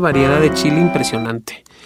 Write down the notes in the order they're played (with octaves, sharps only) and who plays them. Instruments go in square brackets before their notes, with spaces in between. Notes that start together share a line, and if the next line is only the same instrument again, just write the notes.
[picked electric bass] D#2 C3 [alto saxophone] F3 [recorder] F#4
[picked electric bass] F#3 C4 [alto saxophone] E4
[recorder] G5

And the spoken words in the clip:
variedad de chile impresionante.